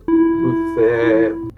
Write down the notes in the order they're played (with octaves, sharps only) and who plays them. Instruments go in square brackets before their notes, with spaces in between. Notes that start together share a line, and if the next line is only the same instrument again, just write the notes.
[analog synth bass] E4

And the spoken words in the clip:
É,